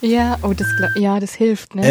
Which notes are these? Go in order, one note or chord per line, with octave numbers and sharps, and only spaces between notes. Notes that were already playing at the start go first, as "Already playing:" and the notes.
D#2
A2 G6